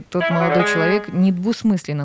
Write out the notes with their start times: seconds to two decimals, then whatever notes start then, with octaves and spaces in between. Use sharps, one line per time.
0.21 E4
0.30 C#4
0.40 F#3
0.50 D3
0.59 G#3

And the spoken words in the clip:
тот молодой человек недвусмысленно